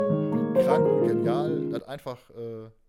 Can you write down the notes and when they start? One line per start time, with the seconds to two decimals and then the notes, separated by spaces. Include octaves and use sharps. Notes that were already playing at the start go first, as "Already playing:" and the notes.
Already playing: G#3 C#5
0.10 D#3
0.32 A#3
0.55 F#3 C5
0.70 A#4
0.79 D#3
0.85 G#4
1.01 G#3 F4
1.24 D#3 F4
1.47 C#3